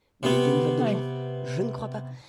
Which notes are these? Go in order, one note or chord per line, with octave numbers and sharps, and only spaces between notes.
C3 B3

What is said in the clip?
des, des nouvelles des gens? Je ne crois pas.